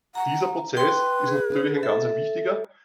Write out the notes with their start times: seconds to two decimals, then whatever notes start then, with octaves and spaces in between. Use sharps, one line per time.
0.15 F#5 A#5
0.77 B4 G5 C6
1.28 G#4
1.83 A4 E5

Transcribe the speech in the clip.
dieser Prozess ist natürlich ein ganz ein wichtiger